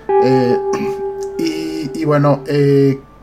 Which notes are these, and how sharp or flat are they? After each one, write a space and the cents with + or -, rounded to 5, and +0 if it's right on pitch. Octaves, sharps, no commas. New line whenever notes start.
G4 +0 G#5 +0